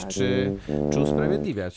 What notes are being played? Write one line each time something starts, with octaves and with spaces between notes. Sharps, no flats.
G2
D2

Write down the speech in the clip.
Tak. czy, czy usprawiedliwiać.